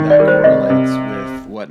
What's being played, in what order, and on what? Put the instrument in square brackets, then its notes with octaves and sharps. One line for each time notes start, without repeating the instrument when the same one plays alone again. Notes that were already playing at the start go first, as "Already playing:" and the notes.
Already playing: [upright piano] C3 D#3
[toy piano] D5
[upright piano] G3 [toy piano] A#4
[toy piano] C5
[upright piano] C3 [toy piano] D#5
[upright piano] C3